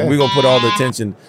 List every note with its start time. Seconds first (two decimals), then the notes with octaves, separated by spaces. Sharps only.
0.20 G3
0.49 G#3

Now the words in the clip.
And we're gonna put all the attention.